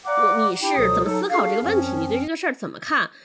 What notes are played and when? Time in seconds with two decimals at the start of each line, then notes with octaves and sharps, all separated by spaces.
0.06 D5 F5 F#5 A#5 D6
0.62 D4 E4 G4 G5
0.76 C#2 B2 F#3 A4 C5 D#6
1.04 F#3 D#4 A4
1.30 D4 F#4 G#4 A4 F5
1.63 F#2 F3 C4 C#4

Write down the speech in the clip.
我你是怎么思考这个问题，你对这个事儿怎么看？